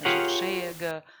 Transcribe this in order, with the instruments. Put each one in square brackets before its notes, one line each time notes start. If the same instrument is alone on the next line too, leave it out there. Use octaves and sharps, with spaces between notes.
[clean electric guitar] F4 G4 G#4 A#4 C#5 F#5